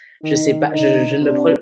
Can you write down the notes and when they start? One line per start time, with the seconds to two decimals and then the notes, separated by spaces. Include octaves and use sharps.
0.23 D#3 D#4
0.48 D#3
0.72 D3 D#4
1.21 C3 D4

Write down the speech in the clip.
Je sais pas, je, ne me